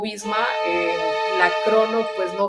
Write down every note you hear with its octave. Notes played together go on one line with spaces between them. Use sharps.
A4 D#5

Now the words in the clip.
Visma. la crono, pues no